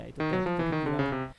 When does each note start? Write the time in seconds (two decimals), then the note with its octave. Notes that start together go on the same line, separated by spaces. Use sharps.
0.20 D#3
0.33 F#3
0.46 F3
0.59 E3
0.72 D#3
0.86 D3
0.99 C#3
1.12 C3